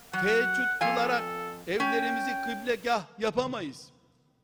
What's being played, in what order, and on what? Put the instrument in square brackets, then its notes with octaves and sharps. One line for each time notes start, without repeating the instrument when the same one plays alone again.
[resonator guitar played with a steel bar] F#3 [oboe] F#5
[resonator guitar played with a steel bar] F2 F5 G#5 [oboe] A4
[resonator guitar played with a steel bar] C#4 [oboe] G5